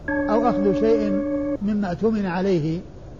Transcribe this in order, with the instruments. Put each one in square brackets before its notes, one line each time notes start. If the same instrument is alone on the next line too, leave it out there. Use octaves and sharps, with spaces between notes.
[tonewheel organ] D4 C#5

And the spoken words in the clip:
أو أخذ شيء مما اؤتمن عليه.